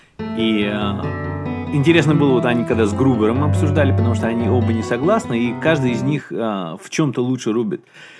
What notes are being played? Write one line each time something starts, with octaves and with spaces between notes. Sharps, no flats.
A3
A3
B2
F#2
D3
F#2
B3
B3
A2
E3
E4
E4
F#2
C4
F#2
G2
F#3
G2
A3
F#3
G2
B3
F#4
B3
B3
C3
C3
G3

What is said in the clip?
И э, интересно было, вот они когда с Грубером обсуждали, потому что они оба не согласны, и каждый из них э, в чем-то лучше рубит.